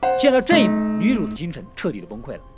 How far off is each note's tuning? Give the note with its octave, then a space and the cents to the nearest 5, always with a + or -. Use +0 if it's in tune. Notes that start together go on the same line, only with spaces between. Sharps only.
C5 +0 F#5 +5
A3 -40 D#4 +0